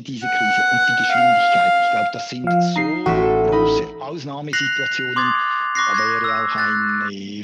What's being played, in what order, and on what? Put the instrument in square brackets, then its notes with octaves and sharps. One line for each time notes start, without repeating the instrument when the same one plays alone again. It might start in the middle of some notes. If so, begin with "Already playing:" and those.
[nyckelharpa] F#5
F5
[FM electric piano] F3 F5
[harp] D#4 [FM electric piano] A#5 C7
[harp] A1 E5 [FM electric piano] F#4
[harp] A4
D#4 B5
[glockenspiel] F#6 A#6 C7 F7 F#7
C6 D6 D#6 G#6 A6
C#6 D6 F#6 A#6 C7
G#6 A#6
E6 A#6
F#6 A6